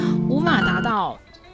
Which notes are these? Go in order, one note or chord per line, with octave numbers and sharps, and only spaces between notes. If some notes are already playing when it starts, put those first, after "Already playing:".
Already playing: D3 F3 A3
F#6
F6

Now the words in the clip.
无法达到